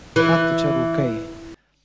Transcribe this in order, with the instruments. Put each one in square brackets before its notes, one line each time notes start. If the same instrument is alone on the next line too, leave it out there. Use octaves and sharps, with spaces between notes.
[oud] E3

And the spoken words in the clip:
ką tu čia rūkai.